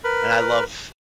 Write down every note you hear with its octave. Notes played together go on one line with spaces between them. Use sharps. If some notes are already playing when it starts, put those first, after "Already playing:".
A#4 B4 B5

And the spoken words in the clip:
and I love.